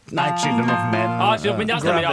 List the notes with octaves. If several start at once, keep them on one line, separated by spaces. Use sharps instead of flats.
F3
A#3
F3
F4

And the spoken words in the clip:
Nei, Children of Men. Ah, uh, men ja, stemmer, ja.